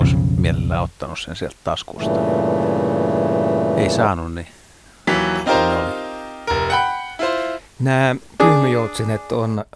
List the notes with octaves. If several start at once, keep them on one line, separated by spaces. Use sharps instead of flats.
B1 F2 C#3
G2 A#2 C#3 E3 A3
D#2 E3 F#3 B6
C4 D#4 F4 G4 A#4 C5
F1 A#4
F#5 G5 B5
E4 F4 C5
D4 G#4